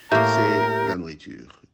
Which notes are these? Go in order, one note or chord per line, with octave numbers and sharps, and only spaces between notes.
A2 A#3 G4 A#4 E5 G6